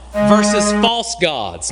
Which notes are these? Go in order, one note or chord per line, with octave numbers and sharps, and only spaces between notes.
G#3 D#5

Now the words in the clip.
versus false gods.